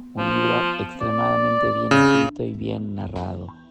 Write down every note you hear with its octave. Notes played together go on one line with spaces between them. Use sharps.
F3
D5
C#3